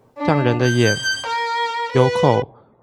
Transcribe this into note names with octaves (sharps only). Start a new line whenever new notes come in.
D4
G6
A#4
B4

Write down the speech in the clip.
像人的眼。有口